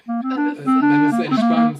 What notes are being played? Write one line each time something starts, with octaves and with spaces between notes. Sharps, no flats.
A#3
C4
D4
C4
D4
A#3
C4
A3
A#3
A#3